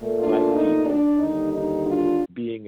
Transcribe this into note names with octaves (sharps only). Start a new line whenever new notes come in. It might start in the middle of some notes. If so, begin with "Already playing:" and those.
Already playing: A#2 A3
D4 F4
D#4
D4
D#2 D3 G3 D#4
D#4
D4 F4